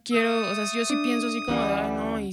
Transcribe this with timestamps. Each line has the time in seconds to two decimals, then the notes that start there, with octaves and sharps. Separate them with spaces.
0.14 A3 D#6
0.90 D4
1.48 D2 E3 G3 C#4 F#5